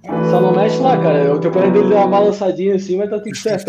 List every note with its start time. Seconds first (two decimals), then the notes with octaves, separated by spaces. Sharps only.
0.09 E3 A3 D4 F#4 B4
0.80 C#3 E3 G3
1.52 C#3 F#3 B3 E4